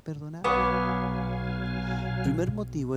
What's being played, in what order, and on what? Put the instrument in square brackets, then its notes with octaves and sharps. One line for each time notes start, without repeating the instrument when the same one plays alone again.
[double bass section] B1 [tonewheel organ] F#3 F5 G#5 [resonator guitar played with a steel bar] B3 [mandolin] C#5 D6 D#6